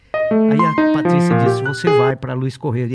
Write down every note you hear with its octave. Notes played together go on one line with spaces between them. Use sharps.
D#5
A3
C6
D#4
F3
A#2
G4
F#6
G#4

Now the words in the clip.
Aí a Patrícia disse: Você vai para Luiz Correia.